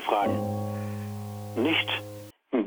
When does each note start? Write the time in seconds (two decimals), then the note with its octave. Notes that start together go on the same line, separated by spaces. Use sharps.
0.22 G#2 C#5 G5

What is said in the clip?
Fragen nicht in